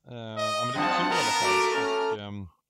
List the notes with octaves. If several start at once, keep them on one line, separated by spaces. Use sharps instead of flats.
D#5
F#2 F3 C4 F#5 A5
B3 A#4
A3 F#4 D6
C#4 A#5 F6